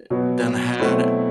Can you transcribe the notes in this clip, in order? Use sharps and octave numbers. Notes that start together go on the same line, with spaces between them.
B2 F#3 B3
B2 F#3 A3 C4 E4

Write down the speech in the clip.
den här